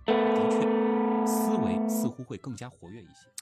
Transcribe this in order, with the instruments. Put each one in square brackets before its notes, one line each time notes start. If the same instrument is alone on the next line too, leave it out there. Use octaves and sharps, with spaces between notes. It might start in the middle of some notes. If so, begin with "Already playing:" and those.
[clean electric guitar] A3 B3